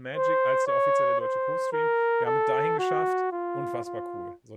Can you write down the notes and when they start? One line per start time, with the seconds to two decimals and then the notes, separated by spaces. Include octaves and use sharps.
0.14 C5
0.67 C#5
1.20 C5
1.73 A#4
2.26 A4
2.79 F#4
3.32 F4
3.85 F4